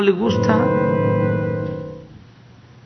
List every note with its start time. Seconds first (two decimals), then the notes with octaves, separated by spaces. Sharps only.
0.24 F#1 A2 D#3 B4 C5